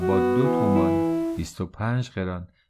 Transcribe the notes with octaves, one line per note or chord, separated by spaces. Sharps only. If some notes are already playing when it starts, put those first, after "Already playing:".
Already playing: F#4
B3
E3
E4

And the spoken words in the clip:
با دو تومان بیست و پنج قران